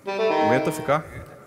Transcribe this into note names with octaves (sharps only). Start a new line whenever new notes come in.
G3
A3
D#3